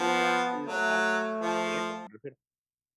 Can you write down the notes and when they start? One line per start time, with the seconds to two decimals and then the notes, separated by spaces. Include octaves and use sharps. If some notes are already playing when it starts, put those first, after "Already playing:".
Already playing: F3 B3
0.67 F#3 A3
1.41 F3